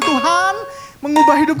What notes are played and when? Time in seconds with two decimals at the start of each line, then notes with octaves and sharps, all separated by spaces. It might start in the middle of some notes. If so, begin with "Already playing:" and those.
0.02 C#5
1.16 A#5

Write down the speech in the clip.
Tuhan mengubah hidup